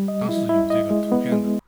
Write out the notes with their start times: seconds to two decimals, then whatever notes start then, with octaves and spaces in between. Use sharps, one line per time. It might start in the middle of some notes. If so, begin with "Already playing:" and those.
Already playing: G3
0.08 D#5
0.29 E4
0.49 E4
0.70 D#5
0.90 G#3
1.12 B3
1.32 G#3